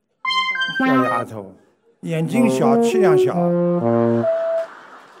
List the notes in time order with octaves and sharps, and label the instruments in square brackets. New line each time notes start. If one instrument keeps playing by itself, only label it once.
[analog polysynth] C6
G6
C4
D#5
[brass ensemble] C3
A#3
F#4
F3
A#2
E5